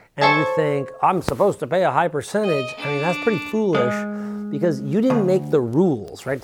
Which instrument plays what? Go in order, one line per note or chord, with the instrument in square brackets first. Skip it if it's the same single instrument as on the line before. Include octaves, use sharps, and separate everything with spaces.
[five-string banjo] A4 C5 C#5 E5 A5
[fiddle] D#5
D4
[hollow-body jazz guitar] G#3
D2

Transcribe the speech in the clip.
and you think I'm supposed to pay a high percentage, I mean that's pretty foolish because you didn't make the rules, right?